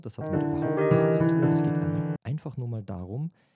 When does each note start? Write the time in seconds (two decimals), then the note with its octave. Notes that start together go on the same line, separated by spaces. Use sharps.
0.21 D#3
0.33 D3 E4
0.62 D#3
0.77 G4 A#4 D#5
0.91 E3
1.20 E3 E4
1.42 D3